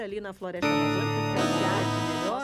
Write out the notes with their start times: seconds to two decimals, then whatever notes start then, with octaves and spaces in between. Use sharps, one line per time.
0.62 A2 D3 D4 A4 A#5 D#6 D7
1.37 B3 D#4 E4